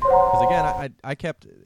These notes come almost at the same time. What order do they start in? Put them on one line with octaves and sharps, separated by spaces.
C6 C#5 C5 F#5 A#5